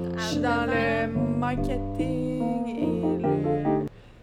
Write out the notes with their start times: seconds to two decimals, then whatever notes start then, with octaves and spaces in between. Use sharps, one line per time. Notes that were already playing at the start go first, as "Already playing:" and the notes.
Already playing: F2
0.31 F1 D4
0.73 F1
1.15 G1
1.57 G2
1.99 D#3
2.40 A#3
2.77 D4
2.81 F2 D#4
3.03 D#4 G4
3.23 D3 G4 A#4
3.44 F4 A4
3.65 A3 D#4 G4